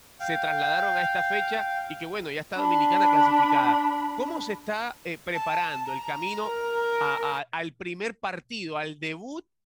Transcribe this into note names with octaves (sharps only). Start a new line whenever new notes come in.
F5 G5
D4 B5
A5
A#5
A#4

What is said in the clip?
se trasladaron a esta fecha y que bueno, ya está Dominicana clasificada. ¿Cómo se está eh, preparando el camino a, al primer partido, al debut